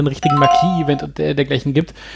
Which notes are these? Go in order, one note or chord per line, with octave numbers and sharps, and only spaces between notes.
F#5
E6
C6
F5
F#5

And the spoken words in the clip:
einen richtigen Marquis-Event und der, dergleichen gibt.